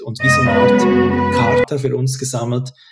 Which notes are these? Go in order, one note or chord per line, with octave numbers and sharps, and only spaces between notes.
F#2 C#3 G#3 B3 D#5
B4
F#4
B4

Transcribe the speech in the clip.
und wie so eine Art Charta für uns gesammelt,